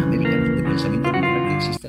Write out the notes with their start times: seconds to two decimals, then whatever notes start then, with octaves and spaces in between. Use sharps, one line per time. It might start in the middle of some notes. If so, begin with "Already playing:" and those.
Already playing: F2 C#3 E3
0.25 A#3
0.65 E2 C#3 E3
1.05 F4
1.14 F#4
1.23 F4
1.44 G2 D3